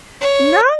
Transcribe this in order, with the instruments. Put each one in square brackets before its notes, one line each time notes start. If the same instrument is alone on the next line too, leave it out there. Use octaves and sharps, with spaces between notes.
[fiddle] C#5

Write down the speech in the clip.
何